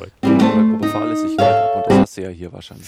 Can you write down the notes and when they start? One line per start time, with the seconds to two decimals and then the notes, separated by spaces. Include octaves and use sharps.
0.23 E3 G3 C4
0.41 A3 C5 A5
0.83 D#4
1.38 A4 C#5 E5 F5
1.90 G3 C4 D4 F#4 G4